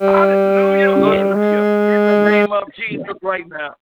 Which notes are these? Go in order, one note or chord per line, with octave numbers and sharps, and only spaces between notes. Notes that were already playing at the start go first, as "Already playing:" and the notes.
Already playing: G3
G#3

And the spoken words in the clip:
Hallelujah. Hallelujah. In the name of Jesus right now.